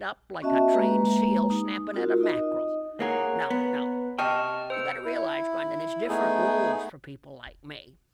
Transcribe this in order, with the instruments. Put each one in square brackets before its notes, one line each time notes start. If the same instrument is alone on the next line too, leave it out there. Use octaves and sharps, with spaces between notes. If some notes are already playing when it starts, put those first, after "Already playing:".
[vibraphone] B3 C#4 F#4 D#5 E5 A5
G#3 A#3 G4 B4 A#5
D#4
C4 F4 F#4 A#4
D#4 D#5
[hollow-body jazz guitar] A#3 G#4 [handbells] C#5 F#5 A#5
[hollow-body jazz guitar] B3
[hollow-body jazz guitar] C3 D#5 G5 [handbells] A5 C#6 F6
[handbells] C5 E6 C#7
[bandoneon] E4
A3 B3 D#4 G#4